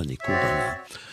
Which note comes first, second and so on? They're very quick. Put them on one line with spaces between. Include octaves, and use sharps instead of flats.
E5 C#5 C4 D5 F#4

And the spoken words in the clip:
un écho dans la